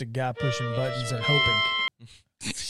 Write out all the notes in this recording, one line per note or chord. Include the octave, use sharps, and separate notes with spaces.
A#4 D5
E5
E5 C6